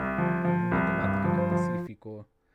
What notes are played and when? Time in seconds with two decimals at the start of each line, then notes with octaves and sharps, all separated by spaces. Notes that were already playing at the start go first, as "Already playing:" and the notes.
Already playing: C2
0.18 F3
0.45 F3
0.72 C2
0.98 G2
1.24 F3
1.38 C5
1.52 F3